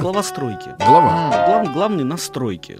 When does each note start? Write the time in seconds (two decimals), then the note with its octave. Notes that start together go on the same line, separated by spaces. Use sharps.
0.13 F#4
0.80 D4 A4 B4
1.31 F3 G3 D#4 F5
1.65 G4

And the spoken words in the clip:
глава стройки. Глава. Глав, главный на стройке.